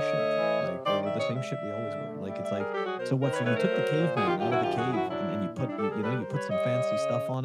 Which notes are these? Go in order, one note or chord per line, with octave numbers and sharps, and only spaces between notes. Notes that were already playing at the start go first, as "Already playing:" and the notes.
Already playing: D3 C#5 D#5
A3
E3
C3
D#3 C5 D5
D5 E5
C3
C#5 D#5
G#3 D5 E5
G#3
D3
A3
G3 D5 E5
D5 E5
G3
G#4 A#4
F#3 G4 A4
F#4 G#4
B2 A#4 C5
D#3 A#4 C5
B4 C#5
A3 B4 C#5
A#4 C5
F#3
A#2
D#3 F#4 G#4
F4 G4
F#2 F4 G4
E4 F#4
D#3 F4 G4
F#4 G#4
F#2
E4 F#4
F#3 D4 E4
A#2
G3 C#4 D#4
D4 E4
G3 G4 A4
G#4 A#4
G3 A4 B4
A#4 C5
G3
B4 C#5
G3 C#5 D#5
G3
C#3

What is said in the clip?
shit. Like we're, we're the same shit we always were. Like it's like so what? So you took the caveman out of the cave and, and you put you, you know you put some fancy stuff on